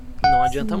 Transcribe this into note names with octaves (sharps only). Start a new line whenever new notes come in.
F#5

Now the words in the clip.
Não adianta Sim.